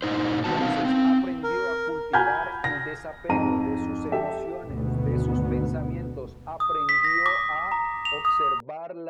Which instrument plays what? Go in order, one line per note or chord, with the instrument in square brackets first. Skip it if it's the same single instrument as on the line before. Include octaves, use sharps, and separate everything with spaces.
[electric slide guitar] A#2 D#4 C5
D#3 G3 B3 F#4 A5
C4 D#4 A#4 F5
C4
[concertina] A#4
[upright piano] G#5 A#5 B5 F6 G6 G#6
A#6
F2 G#2 A#5 D#7
G4 A4 E5
[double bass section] G#1 D2 B2 B3
[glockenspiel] D#6
B6
A#6
D6
A#5
F7
D#6